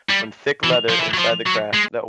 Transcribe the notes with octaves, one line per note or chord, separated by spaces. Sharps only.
G3
E3
F3
E3
F#3
F3
F#3
G#3